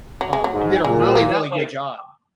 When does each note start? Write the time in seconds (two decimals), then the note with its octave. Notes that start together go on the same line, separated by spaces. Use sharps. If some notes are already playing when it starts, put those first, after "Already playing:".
0.21 F#3
0.33 G#3
0.44 F#3
0.52 G#2
0.84 A#2 G#3
1.15 A#3